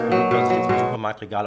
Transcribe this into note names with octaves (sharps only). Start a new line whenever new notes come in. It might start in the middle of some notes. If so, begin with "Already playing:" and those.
Already playing: B2 A#3 D#4
F#3
B2
F#3
B2 G#3